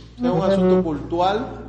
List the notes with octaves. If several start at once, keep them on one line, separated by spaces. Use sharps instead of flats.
B3
E3
G3
F#3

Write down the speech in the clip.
es un asunto cultural,